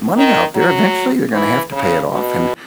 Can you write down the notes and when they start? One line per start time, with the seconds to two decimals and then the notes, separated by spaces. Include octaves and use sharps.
0.17 D#3
0.55 F#3
1.33 E3
1.72 C#3
2.11 B2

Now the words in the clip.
money out there. Eventually, they're going to have to pay it off, and